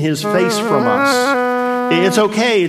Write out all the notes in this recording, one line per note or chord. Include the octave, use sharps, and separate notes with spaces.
G#3
A#3
G#3
A#3
G#3
B3
C#4
B3
C#4
B3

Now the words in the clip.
his face from us. It's okay